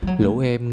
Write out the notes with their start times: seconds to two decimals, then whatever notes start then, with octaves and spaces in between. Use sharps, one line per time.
0.02 G3
0.07 F#3
0.22 A3